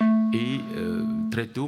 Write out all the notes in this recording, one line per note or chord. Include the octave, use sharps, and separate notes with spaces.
A3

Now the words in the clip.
Et euh, très tôt,